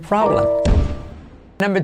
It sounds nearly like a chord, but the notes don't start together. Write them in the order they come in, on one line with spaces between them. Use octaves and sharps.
A#4 D5 E4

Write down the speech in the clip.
problem? Number